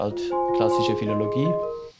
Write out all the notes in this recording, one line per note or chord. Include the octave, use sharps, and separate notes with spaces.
F4
C5 G#5 C6
F4
C5 G#5 C6
G#4
D#5 C6
G#4
D#5 C6
A#4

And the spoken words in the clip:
altklassische Philologie.